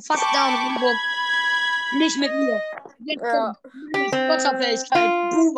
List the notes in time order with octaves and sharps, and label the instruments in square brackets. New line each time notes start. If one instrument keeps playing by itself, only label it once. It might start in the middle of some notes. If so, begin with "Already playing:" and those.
[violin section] G5 A5 B5 C#6 D6
B5 G#6
D#5
[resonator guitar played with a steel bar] G4
C4
F4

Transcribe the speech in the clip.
fast down und irgendwo nicht mit mir. Jetzt Ja. kommt meine Stotterfähigkeit. Boom,